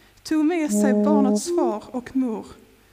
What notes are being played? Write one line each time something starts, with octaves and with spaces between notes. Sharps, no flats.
G#3
F4